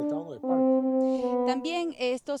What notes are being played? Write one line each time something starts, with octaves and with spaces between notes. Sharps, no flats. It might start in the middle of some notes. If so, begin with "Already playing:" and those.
Already playing: D4
C4
C4
B3